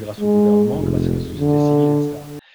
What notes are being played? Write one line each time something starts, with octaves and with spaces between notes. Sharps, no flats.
G#3
F1
D3